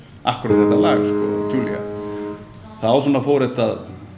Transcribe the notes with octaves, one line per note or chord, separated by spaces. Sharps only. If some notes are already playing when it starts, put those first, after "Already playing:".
G#2 G#3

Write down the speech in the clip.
akkurat þetta lag sko, Julia. Þá svona fór þetta,